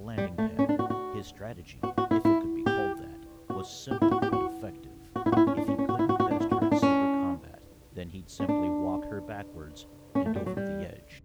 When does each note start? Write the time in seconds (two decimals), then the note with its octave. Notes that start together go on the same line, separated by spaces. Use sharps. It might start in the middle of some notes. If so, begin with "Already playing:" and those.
0.18 G3
0.38 A3
0.59 C#4
0.69 D4
0.79 F#4
0.90 F#4
1.83 F#4
1.98 F#4
2.11 E4
2.25 E4
2.66 G4
3.50 F#4
3.91 G4
4.02 E4
4.11 F#4
4.22 G4
4.32 F#4
5.16 F#4
5.26 E4
5.32 F#4
5.37 E4
5.47 C#4
5.57 D4
5.68 C#4
5.78 C#4
5.89 F#4
5.99 E4
6.09 F#4
6.20 F#4
6.31 D4
6.40 E4
6.51 F#4
6.62 E4
6.71 D4
6.82 C#4
8.40 C#4
8.49 D4
10.15 C#4
10.26 A3
10.36 G3
10.46 F#3
10.57 G3